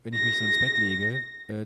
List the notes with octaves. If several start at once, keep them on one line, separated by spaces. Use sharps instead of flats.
A#6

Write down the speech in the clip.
wenn ich mich so ins Bett lege, äh,